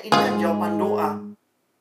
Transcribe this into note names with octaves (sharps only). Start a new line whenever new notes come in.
D2 G#2 G#3 F4 G#4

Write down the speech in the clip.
ini kan jawaban doa.